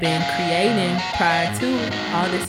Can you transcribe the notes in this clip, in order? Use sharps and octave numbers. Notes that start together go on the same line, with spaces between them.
C#4 F5 G#5
F#2 F5 G#5
F#3
F#3
C#3
B3
B3 F#5 A#5
B3 F5 G#5
G#2 C#5 F5
G#2
G#2 F4
F#3 D#4
G#3 D#4 F#4
G#3
B3 F4 G#4